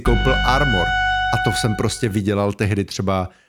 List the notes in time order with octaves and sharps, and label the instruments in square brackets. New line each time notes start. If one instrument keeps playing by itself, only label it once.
[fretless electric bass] G1 [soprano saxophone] F#5